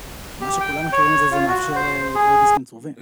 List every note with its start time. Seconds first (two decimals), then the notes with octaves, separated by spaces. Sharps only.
0.41 G4
0.60 G5
0.92 C#5
1.31 F4
1.48 F#4
1.76 C5
2.15 G#4